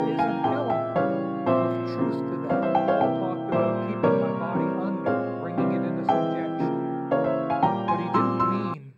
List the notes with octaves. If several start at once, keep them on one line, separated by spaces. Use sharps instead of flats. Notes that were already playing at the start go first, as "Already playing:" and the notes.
Already playing: C#3 E3 A#3 G5 A#5
F5 G#5
A#2 G#3 C4 E5 G5
E5 G5
C#3 E3 G3 C#5 F5
A#2 F3 C4 C5 E5
C#3 F3 A#3
E3 G3 C4 C#5 F5
C5 E5
E5 G5
C#5 F5
C3 E3 A#3 E5 G5
A#2 G3 A#3 C5 E5
C3 G3 A#3 A#4 C#5
E3 G3 C4
A#2 G#3 C4 C#5 F5
C3 E3 G3 C4
E3 G#3 C4 E5 G5
C#3 F3 A#3
C#3 E3 A#3 C#5 F5
C5 E5
F5 G#5
A#2 G3 A#3 G5 A#5
G#5 C6
A#2 G3 C4 C6 E6
C6 E6